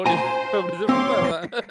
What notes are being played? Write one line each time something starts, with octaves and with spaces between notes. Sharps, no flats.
C5 G#5 A#5
C4 C#5 C6 D6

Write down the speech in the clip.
ஓடி அப்படி உண்மை அதான்.